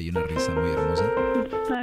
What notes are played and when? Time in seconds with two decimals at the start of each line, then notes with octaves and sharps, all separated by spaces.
0.15 A#4
0.36 C4 C5
0.56 A#4
0.77 A4
0.97 A#4
1.17 C4 C5
1.53 A4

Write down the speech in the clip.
y una risa muy hermosa? ¿Está